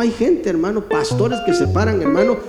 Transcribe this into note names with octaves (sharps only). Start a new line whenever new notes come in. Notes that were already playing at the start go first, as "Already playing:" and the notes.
A4
B2
F5
F4
F#2
C#4
C5